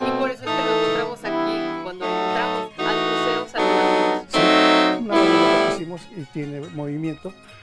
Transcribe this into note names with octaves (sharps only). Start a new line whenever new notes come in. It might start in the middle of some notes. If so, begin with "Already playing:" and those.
Already playing: B2 A3 C4
E3 A3 D#4 A4
G2 E3 B3 E4 G4
F#3 A3 D#4 F#4 A4
E3 A3 D#4 F#4
G2 F#3 B3 D#4 A4
F#3 A3 C4 D#4
A2 G3 B3 E4